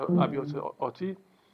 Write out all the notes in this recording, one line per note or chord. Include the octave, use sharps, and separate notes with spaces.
F3
A3
D3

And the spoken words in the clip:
ابیات آتی